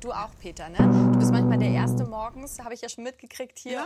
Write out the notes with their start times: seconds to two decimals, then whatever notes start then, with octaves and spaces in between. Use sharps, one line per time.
0.79 B2 F#3 G3 B3